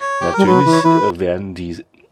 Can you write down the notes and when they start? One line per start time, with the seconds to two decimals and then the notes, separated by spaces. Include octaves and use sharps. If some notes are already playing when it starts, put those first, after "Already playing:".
Already playing: C#5
0.21 G4
0.34 G3 A#4
0.46 F#3 B4
0.65 E3
0.72 C#5
0.83 E3 B4